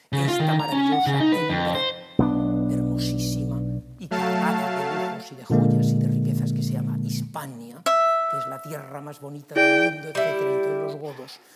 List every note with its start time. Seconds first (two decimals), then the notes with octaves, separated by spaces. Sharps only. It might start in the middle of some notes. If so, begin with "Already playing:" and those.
0.13 C#3
0.28 F4
0.40 D#3
0.60 A#5
0.72 C#4
0.92 F#5
1.06 C#3
1.20 D#4
1.32 B4
1.50 F2
1.75 C5
2.18 B1 B3 D4
4.11 F#3 A3 F5 A5
5.50 A#2 D3 G#3 A#3
7.86 E5
9.56 E4 G#4 D5 G5
10.15 G3 E4